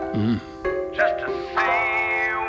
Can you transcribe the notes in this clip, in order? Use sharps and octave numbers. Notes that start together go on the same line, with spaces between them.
F#5
F#4 G#4 C#5 C7
D5 D#5 F5
F4 G4
C5 F5 B5